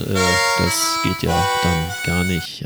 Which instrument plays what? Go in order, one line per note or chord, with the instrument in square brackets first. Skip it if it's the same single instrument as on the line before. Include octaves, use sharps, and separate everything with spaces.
[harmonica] A#4 C#5 F5
E4
F#4 B4 G5
F#5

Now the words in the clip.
Äh, das geht ja dann gar nicht.